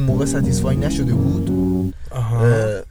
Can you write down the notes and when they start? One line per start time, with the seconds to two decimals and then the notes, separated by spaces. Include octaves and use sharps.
0.08 A#2 G3 C#4
0.42 E2 B2 F#3 A#3
0.77 C#2 C#3 E3
1.11 F#2 C#3 E3 A#3
1.46 G2 F#3 C#4